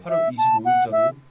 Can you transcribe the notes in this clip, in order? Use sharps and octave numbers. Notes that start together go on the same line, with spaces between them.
E5
A5
F#5
E5